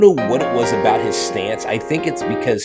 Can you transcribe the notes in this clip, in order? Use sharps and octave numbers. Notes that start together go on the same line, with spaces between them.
F3 C4 D#5 G5
C#5 F5
G4 A#4
F4 G#4
F4
D#4 G4